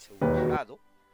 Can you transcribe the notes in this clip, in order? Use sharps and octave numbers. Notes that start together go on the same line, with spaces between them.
E1 D#2 D#3 B4
F#4